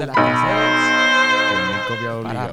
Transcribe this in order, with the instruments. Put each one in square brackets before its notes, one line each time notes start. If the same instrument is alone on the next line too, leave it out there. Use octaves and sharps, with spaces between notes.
[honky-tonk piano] B1 B5
[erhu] C5